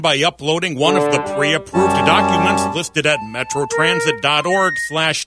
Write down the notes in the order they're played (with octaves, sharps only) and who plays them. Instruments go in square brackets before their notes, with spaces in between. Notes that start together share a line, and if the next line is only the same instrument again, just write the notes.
[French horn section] D3
G3
[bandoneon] F#2 G3 C#4 A5
[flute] A5
A#4
C6
A#6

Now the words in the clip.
by uploading one of the pre-approved documents listed at metrotransit.org slash